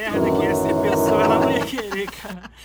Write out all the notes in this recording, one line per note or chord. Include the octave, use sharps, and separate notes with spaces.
F#2 A2 D#3 E3 F#3